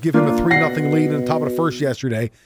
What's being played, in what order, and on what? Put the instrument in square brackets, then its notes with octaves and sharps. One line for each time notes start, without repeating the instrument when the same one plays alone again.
[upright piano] A#3 D4 F4
[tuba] B2 [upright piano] F#5 A#6 C7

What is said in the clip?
give him a three nothing lead in the top of the first yesterday,